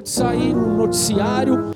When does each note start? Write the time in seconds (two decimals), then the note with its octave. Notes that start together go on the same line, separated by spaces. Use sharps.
0.17 C2 A#2 F3 C#4
0.28 D4
0.40 D#4
0.54 F#4
0.64 F4
1.11 G#2 E3 G#3 E4
1.36 F4
1.48 E4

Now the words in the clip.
de sair no noticiário